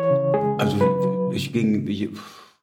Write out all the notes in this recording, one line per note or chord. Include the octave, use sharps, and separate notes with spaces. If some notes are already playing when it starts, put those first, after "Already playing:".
Already playing: E3 C#5
C#3
G#3 G#4
C#3
F#3 B4
F#3
C#3
C#3